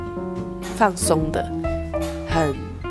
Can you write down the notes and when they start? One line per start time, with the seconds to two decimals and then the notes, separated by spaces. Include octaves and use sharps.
0.16 F#3
0.62 F#3
1.05 E3 D#5
1.35 F5
1.50 E3
1.64 E5
1.94 E3 D5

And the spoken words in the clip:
放松的，很